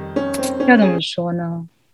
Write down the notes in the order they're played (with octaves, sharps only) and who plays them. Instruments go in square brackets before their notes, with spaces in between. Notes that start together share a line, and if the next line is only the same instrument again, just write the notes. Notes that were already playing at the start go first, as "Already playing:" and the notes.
Already playing: [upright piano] F2 D#3 G3
C#4
C4
C#4
G#4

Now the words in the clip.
要怎么说呢？